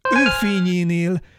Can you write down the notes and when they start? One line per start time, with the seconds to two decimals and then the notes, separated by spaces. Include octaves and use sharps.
0.05 C5
0.16 G#5
0.26 F6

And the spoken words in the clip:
ő fényénél